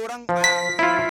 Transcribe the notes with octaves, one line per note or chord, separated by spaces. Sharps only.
F3
B6
E4 F4